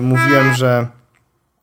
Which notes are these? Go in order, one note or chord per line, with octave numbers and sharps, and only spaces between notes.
E4
E4
G#4